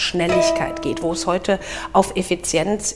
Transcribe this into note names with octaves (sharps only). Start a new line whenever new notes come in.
E4 D#5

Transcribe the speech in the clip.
Schnelligkeit geht, wo es heute auf Effizienz